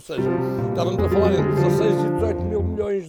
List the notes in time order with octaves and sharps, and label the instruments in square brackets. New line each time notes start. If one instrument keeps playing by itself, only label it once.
[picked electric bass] C3 [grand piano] G3
[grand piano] F3
[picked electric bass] C3 [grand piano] G3
[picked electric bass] A#2
A#2
[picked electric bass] F2 [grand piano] G#3
[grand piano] G3
[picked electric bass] F2
[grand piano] G3
[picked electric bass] D3 [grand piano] G#3
[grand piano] G3
[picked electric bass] D3 [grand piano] F3
[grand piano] G3
[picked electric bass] D3 [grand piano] F3
[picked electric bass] D4
F2
F2
F2